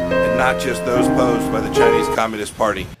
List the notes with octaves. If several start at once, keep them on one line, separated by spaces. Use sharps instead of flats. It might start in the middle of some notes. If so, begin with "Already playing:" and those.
Already playing: F2 F3 D#5
C5
D2 C3 D#3
G#4
A#4